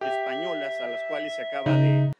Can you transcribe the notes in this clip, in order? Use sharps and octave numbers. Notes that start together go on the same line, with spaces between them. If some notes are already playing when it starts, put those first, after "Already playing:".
G4 E5
C#3 D#4